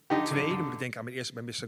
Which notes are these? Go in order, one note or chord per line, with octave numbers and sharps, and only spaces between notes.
D3 D#4 G4
D3
D3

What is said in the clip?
twee. Dan moet ik denken aan mijn eerste bij Mr.